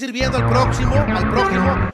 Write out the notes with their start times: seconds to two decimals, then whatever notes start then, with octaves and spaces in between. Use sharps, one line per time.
0.21 C2
0.37 A#2
0.51 A#2
0.65 A1
0.78 D1
0.94 G#2
1.08 A3
1.21 C#2
1.37 G4
1.51 F#3
1.65 F2
1.77 G#1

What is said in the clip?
sirviendo al próximo, al prójimo,